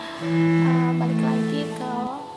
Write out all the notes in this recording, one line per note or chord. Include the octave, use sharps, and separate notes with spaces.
E3
A3